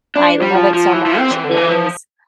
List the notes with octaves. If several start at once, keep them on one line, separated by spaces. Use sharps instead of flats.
D4
G3
F3
F3
E3
E3
C4
E3
D3
E3
F3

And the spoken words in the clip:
I love it so much is